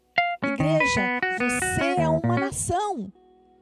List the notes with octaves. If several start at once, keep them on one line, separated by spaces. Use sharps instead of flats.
F5
C#4
D#3
B4
B3
F#4
B3
F#4
C#4
D#2
A#2
C#4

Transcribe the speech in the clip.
Igreja, você é uma nação.